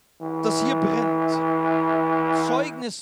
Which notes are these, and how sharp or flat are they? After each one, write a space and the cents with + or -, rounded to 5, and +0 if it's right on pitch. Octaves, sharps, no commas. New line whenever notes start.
E3 -25